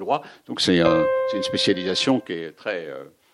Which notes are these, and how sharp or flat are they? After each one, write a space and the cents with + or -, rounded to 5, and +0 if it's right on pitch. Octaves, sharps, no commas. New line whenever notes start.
C5 +0